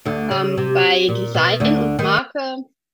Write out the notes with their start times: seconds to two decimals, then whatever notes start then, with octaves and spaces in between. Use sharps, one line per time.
0.05 D2 D3
0.31 C#3
0.57 C3
1.09 A#2
1.35 B2
1.60 D2 D3
1.99 D#3